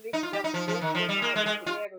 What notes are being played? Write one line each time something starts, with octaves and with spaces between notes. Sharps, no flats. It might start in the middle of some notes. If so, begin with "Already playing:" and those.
D#4
F4
G4
D#4
F3
F3
D#3
F3
G3
A#3
G#3
G#3
F4